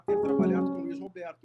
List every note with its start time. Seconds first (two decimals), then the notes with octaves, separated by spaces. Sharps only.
0.08 G#4
0.23 C#4
0.39 F#3
0.55 C#4